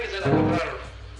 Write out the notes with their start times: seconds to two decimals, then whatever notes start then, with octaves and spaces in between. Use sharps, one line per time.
0.25 C#3
0.31 G#2 D#3 F#3 B3 D#4 A#4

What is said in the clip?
que se la compraron?